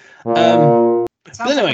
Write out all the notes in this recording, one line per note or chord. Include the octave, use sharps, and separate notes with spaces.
A#2